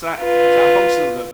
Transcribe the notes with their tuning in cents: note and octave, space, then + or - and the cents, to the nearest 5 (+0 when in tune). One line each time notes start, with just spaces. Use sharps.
F4 +0 B4 +0